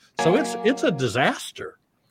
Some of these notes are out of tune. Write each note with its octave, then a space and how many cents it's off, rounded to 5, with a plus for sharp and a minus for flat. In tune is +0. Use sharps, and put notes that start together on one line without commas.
F#3 +0 A#3 +0 G#5 +0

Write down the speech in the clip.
So it's it's a disaster.